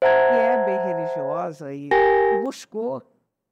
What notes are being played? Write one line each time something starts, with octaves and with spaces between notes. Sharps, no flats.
C5 E5 F#5 A5 A#5 G#6
G4 A#4 G5 G#5 A#6